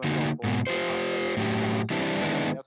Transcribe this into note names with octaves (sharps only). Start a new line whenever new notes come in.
D3 A3 A#3 D#4 F#4
G#2 B2
F4 G4 C5
A2 F#3 G4
E3 G3 C4 D4 E4
D3 D#3 G#3 B3 D4 E4